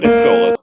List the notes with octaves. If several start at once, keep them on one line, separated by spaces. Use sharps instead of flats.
A#3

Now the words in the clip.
det spåret,